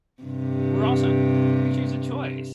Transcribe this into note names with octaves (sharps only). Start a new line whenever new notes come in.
G2 C3